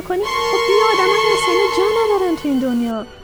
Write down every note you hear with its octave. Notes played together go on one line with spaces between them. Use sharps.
A4 A#4 C6 C#6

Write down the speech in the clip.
کنی خب دیگه آدمایی مثل اینا جا ندارن تو این دنیا.